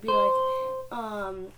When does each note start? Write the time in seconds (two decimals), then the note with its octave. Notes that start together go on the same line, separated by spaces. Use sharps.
0.08 C5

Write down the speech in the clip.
be like, um,